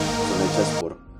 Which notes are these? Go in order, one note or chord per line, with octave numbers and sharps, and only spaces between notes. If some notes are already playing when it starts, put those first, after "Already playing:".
Already playing: G#2 D#3 A#3 D#4 A#4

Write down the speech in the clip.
son hechas por,